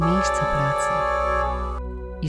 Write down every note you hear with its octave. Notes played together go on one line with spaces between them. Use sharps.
G#4 A4 C#5 D5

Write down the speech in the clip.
miejsce pracy i